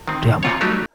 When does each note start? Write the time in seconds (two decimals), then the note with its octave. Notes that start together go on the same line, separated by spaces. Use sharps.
0.08 D#3 C4
0.43 C4 F4 C#5
0.61 F#3 G3 A3 D#4 G4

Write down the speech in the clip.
这样吧。